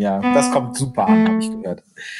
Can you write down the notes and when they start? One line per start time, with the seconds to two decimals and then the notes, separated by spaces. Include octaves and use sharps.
0.23 B3
1.08 A3